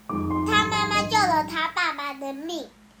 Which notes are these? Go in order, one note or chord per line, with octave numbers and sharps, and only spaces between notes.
F2 D#3 G#3 D#4 D6
C6
A#1 G#2 G3 C6
C6
A#1 G#2 D#3 G3 D4 D#5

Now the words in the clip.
他妈妈救了他爸爸的命。